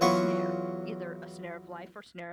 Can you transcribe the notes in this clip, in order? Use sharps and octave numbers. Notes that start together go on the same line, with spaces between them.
E2 F#3 B3 F4 C#6